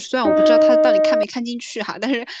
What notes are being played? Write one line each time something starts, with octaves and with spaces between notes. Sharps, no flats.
D#4